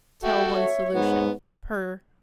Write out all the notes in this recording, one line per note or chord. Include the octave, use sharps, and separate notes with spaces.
F#4 A4 E5 G5
C#5 E5
G#2 B3 F#5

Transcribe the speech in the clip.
tell one solution per